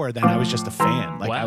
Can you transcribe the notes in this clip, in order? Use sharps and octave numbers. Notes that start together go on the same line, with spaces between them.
A2 F3 F5 D6
E3 A#5 C6 E6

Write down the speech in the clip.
her then. I was just a fan. Like I